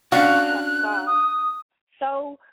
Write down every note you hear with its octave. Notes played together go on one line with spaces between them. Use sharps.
C#4 D4 F#4 F5 F#6
D#6